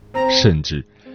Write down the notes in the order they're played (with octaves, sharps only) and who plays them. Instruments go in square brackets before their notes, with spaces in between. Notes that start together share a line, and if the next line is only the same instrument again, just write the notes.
[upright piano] C4 [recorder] A#5